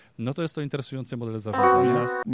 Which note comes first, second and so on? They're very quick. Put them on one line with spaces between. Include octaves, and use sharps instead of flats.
C4 B3 F#4